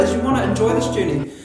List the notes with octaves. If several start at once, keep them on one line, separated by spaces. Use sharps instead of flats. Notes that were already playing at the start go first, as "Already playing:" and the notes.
Already playing: E2 D4
B2
E4
D3